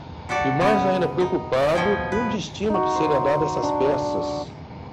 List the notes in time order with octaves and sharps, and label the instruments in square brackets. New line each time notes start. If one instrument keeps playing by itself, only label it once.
[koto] G3 F#4 A4 D5
C#3 B3
D#4
B2 F3 G5 G#5
B4
[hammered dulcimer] D#4 F#4
C5
D4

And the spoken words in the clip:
e mais ainda preocupado com o destino que seria dado a essas peças